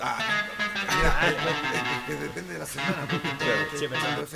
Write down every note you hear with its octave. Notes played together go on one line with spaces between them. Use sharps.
A3
G#3
G#3
G3
F#3
C#3
D3
D#3
D3
C3
B2
B2
C#3
D3
C#3
D#3
D#3
D3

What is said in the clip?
Ah, comprométete. Mira, Dale. es, es- es que depende de la semana. Por ejemplo, Claro. estoy Sí, es escuchando verdad.